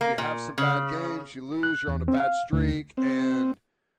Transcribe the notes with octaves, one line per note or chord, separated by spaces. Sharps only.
A#3
A#2
C#3
F#6
E2
C4
F5
D2
C4